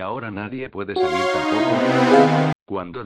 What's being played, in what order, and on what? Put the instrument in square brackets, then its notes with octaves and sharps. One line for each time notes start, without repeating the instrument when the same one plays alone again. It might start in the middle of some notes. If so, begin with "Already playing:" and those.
[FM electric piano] F#4 [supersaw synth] C#5 F5 C6
[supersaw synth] D#4
[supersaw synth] C3 B3 C4 [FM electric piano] E4
[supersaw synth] D#3 [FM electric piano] G#4 D#5 F5